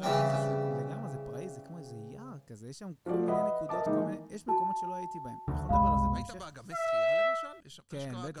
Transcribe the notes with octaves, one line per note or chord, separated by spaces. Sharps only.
C#3 E3 G3 C4
F3 F#4 A4 D5
B4 D#5 E5 F#5 B5
A#4 D#5 E5 A5 D6
D#3 E3 G#3 A#3 D#4
F#4 A5
D2 D3
F#1 C2 G#3 F5 B5
E5